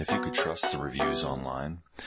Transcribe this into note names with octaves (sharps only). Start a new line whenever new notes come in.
F#3 B3
G#4 C#5
F#4
E3 G3 B3